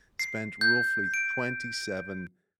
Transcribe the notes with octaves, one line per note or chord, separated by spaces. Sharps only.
C7
G6
D7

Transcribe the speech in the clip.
spent roughly 27